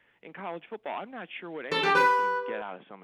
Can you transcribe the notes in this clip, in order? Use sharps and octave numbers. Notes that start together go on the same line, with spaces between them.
A4
G4
B4